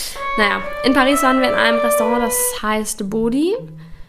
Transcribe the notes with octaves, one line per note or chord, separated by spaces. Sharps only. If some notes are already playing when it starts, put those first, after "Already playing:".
C#5
D5
E5
D5
D5
B4